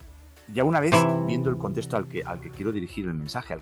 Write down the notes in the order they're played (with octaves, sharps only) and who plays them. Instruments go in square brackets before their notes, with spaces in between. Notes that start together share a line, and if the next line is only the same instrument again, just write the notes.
[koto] C3 E3 E4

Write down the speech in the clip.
ya una vez viendo el contexto al que, al que quiero dirigir el mensaje, al